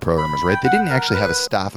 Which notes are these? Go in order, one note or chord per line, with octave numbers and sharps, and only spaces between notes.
B5
G5
F#5
A#4
B4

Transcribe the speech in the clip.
programmers, right? They didn't actually have a staff